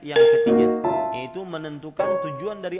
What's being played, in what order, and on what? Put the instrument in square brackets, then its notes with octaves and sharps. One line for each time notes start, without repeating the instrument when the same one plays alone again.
[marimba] A#4
[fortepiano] A#3 D#4 F#4
F4 E5 A5
C#5